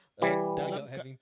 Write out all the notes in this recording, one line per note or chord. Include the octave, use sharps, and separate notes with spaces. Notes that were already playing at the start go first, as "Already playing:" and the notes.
E3 G3